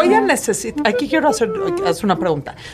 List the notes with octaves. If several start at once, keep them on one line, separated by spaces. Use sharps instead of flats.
C4
D4
B4
C5
A4
A4
G4
F4
G4
E4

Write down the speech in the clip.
voy a necesitar, aquí quiero hacer, hacer una pregunta.